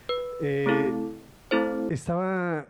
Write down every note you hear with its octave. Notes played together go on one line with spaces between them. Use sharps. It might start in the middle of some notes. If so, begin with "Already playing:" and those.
B4
A3 C4 E4 A4
A3 C4 E4 A4 C5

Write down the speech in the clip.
eh, estaba.